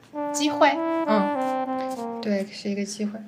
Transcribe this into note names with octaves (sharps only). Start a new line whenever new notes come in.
D4
D4
E4
D4
C4
C4
A#3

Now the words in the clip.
机会。嗯对，是一个机会。